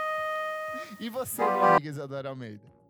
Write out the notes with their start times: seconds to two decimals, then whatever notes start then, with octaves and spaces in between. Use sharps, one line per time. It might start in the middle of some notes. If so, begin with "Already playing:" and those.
Already playing: D#5
1.38 G3 B3 F4 G#4
1.47 G4
1.62 G4